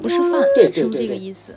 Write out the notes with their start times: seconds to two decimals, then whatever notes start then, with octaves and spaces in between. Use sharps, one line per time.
0.04 F4
0.31 C#5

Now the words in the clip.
不是饭，对对是不是对对这个意思？